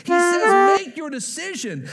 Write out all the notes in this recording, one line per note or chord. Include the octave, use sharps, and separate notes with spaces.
F4
A4
G4